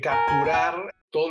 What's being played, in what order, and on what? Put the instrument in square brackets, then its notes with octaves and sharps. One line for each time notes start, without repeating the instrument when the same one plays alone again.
[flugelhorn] A#4 [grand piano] G#5
[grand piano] G#5
G#5
F#5